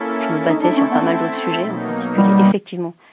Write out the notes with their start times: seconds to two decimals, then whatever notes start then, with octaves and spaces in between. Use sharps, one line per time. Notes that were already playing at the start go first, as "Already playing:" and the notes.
Already playing: A#3 C#4 E4 A4
0.49 A3 C4 D#4 E4 A4
0.63 D4
0.77 C#4
0.91 B3
1.61 B2 F#3 A#3 D#4
2.17 G3